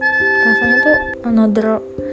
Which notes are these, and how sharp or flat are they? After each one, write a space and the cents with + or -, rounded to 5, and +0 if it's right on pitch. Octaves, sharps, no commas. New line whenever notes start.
A5 -25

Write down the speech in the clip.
Rasanya tuh another